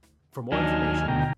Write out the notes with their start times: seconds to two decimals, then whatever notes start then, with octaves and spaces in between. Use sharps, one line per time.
0.52 D#2 F#3 D4 D#4 G#5 F6
1.08 D2 B2 G5 A#5